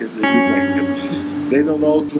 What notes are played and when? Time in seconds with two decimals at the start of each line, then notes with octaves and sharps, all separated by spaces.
0.23 F#3 C#4
0.45 G2
0.68 G2
0.91 G2
1.13 G2
1.36 D3
1.58 G2
1.80 G2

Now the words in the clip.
it that you make it. They don't know too